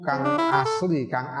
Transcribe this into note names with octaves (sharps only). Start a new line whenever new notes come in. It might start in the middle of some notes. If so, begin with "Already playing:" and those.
C4
D4
E4
G4
A4